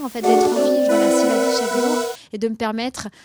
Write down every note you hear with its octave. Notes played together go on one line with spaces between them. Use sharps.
A3 D4 F#4 G#4 F#5
C4 F#4 D5
E4 B4 E5 F#5
A#4
B3 A#4